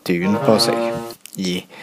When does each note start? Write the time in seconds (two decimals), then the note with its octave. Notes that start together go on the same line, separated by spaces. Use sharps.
0.21 D#3
0.30 A#2
0.40 C#3
0.49 A#2